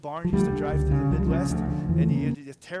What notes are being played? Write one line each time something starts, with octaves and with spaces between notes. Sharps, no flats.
F3
D2 G3
D3
C#2
C#3
C#2 F3
G3
C#3 F3
D2
D3
E2 E3
A3
C#3
A#3